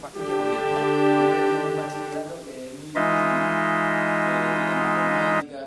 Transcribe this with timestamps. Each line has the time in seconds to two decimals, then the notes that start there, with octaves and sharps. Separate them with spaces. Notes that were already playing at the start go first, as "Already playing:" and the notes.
0.19 D3 D4 G4
2.95 E3 G#3 D#4 F4 D#5 E5